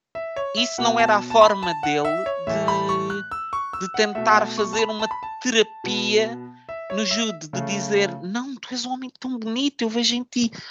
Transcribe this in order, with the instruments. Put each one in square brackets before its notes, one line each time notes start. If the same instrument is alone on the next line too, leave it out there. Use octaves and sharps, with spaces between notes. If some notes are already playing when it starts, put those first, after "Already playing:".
[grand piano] E5
C#5
E5
B2 B3 F#5
A5
A5
B5
A5
F#5
E5
C#5
A2 E3 A3 E5
B5
C#6
F#6
E6
C#6
E6
F#5
B2 A3 E5
F#5
A5
C#6
A5
B5
A5
B5
A5
B2 B3
E5
C#5
E5
C#3 A3